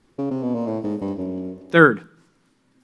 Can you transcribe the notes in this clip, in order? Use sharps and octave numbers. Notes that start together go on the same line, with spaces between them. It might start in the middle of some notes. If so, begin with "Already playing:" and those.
C#3
C3
B2
A#2
A2
G#2
G2
F#2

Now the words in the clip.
Third,